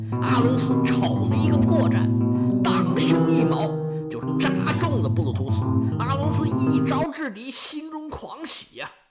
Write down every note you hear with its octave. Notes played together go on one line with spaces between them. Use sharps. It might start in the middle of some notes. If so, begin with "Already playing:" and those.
Already playing: A2
B2
C3
D#3
C3
B2
A2
G2
B2
A2
B2
A2
B2
B2
C3
G3
F#3
E3
C3
D#3
E3
E3
D#3
C3
D#3
F#3
B2
A2
G2
F#2
G2
A2
C3
D#3
G2
A2
B2
C3
D#3